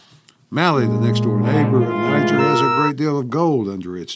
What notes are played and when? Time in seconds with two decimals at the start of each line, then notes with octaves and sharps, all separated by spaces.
0.77 A#2 G#3
1.40 F2 B2 D3
1.75 E3 F4
2.07 A2 G#3 F5
2.39 A#4 E6